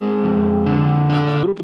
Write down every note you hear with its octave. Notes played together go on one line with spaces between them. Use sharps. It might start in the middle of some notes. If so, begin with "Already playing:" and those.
Already playing: G#3 C4
F2
D3
D4